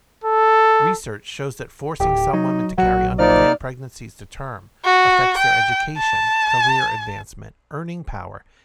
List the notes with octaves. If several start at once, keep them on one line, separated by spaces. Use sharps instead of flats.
A4
D1 G4
F#3 D#4
A#1 F#3 F#4
F3 A#3 D#4 D5 F6
F#4
G5
A5